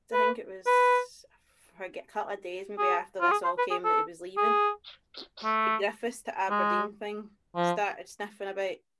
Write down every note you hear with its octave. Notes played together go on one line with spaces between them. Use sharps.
B4
B4
G#4
F4
G#4
C5
B4
G#4
A4
G#4
A3
G#3
F3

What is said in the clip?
I think it was for a couple of days, maybe after this all came, that he was leaving. The Griffiths to Aberdeen thing started sniffing about,